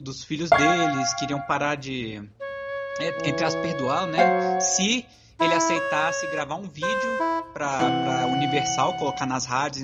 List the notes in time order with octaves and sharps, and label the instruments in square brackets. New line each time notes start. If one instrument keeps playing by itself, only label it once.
[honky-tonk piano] F5 G5 C#6 G#6
[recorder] C#5
[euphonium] E3
[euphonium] F#3 [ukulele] C5 F5 F#5
[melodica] E4
C#5
C5
E4
[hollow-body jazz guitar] C3 E3 [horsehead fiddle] F#5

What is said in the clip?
dos filhos deles, queriam parar de, é, entre as perdoá-lo, né? Se ele aceitasse gravar um vídeo para Universal, colocar nas rádios